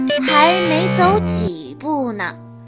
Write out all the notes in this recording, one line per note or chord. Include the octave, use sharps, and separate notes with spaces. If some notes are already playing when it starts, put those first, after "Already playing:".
Already playing: C4
D5
G3 C5
C3
F2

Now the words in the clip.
还没走几步呢，